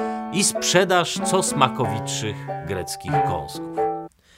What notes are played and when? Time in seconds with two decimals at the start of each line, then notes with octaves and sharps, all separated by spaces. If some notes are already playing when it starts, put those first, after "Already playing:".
Already playing: A3 E4 A4 D5 F#5
0.55 F#4 B4 E5
1.16 G3
1.20 A3 F#4 C#5 G5
1.47 B3
1.51 A3
1.84 C#3 G4 B4 E5 A5
2.47 G4 D5 G5
3.08 D3
3.12 C#3 A4 E5 G5
3.55 E3
3.77 A4 D5 G5